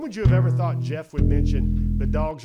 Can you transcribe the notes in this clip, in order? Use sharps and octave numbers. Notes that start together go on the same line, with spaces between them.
B2 E3
E1 G#2